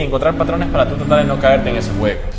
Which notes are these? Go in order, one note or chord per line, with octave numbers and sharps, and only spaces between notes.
A2 E3 B3 C#4
G#2 E3 B3
C#3 G#3 B3 D4
F#2 D3 G#3 B3
G#2 E3 B3 D4 F#4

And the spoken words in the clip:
encontrar patrones para tú tratar de no caerte en esos huecos.